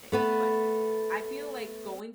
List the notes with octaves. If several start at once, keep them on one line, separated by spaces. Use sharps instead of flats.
A3 B3 B4